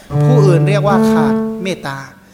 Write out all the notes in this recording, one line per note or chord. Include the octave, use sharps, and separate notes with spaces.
D3
A3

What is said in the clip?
ผู้อื่นเรียกว่าขาดเมตตา